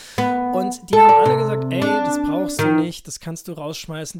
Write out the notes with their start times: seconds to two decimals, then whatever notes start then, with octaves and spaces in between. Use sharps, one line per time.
0.18 B3
0.93 A4
1.09 D5
1.25 C3
1.82 D4
2.59 D#3